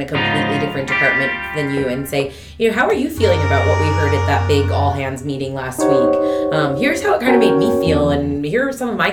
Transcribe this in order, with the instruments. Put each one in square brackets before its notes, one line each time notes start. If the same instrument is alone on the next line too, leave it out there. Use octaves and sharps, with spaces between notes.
[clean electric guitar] G#2 C#3 F3 B3 D#4 F4
G3 F4 G4
[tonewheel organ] F#2 [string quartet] G#4 A#4 D5
[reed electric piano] D#4 G4 C5 C#5 F#5
C#4 F#4 A#4 C#5 G5 G#5
E2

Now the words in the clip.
a completely different department than you and say, you know, how are you feeling about what we heard at that big all hands meeting last week? Um, here's how it kind of made me feel, and here are some of my